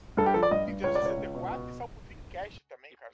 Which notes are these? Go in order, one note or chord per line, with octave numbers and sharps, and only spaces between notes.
G2 A4
G4
F3 A4
D5
G2 D#5
G2
C#2 C#5
D5
C#2 C#5
C#2
B2
B2